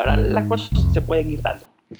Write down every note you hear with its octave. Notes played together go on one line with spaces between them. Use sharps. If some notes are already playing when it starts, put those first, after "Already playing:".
G#1 G#2
G#2
C2 F2
D#1